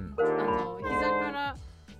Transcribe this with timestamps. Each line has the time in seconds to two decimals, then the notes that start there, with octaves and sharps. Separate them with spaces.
0.18 D#2 A#2 D3 A#4 C5 F5
0.48 B5
0.83 G#2 D3 C5